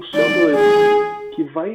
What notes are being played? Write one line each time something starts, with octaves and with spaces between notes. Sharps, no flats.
D5
G#4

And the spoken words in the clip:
CO2, que vai